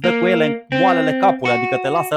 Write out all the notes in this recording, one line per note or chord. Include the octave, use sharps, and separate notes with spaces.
A#3
C4
F#4